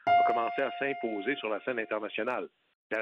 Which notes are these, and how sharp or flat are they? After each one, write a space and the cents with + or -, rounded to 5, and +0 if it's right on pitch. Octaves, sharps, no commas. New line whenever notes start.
F5 +5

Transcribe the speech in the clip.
a commencé à s'imposer sur la scène internationale, à